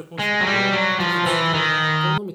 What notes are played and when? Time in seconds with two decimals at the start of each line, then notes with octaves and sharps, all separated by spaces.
0.19 G#3
0.41 F#3
0.47 G3
0.73 F#3
1.00 F3
1.27 E3
1.54 D#3